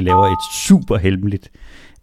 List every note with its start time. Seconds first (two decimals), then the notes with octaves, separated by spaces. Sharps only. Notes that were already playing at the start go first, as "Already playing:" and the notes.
0.09 A5 D#6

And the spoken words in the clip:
laver et super hemmeligt,